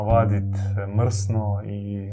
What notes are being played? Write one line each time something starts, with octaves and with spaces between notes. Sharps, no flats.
G2